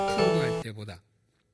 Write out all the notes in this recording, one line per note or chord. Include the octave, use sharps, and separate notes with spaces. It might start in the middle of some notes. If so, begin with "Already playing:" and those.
Already playing: G3
A#4
E3 A4